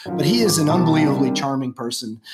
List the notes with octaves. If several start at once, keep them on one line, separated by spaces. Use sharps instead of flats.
F#2 D#3 F3
G2 D6
D#2 B2 G3 E4 A5
D#3 G3 A#3 C4 D4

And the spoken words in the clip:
But he is an unbelievably charming person.